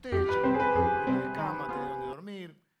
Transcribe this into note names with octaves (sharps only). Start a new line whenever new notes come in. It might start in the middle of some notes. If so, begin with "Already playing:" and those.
F2 G4
B4
C3 G3 C4 C5
G#4
B4
F2 G#4
C3 G3 C4
D#3
B3 F4